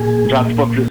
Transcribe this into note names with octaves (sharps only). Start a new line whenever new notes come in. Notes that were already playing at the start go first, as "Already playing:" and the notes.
Already playing: A#2 G#4
A#2